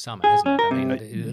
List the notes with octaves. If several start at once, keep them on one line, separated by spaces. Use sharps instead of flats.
G#4
C#4
A#4
C3